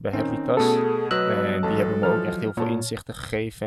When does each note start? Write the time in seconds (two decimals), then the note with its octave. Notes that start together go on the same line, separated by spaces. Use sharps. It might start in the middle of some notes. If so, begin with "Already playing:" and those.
0.13 D#3 C4 C#4 D#4
0.57 B2 A3 B3 G#4 A4
1.11 F#3 B4 D#5 E6 F#6
1.63 A1 A4 A5
2.03 E3 F3 F6
2.57 A#2 C#5 A5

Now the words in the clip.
bij Hervitas. En die hebben me ook echt heel veel inzichten gegeven.